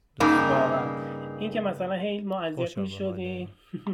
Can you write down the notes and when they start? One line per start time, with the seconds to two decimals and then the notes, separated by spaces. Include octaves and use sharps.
0.20 G2 C#3 A#3 D#4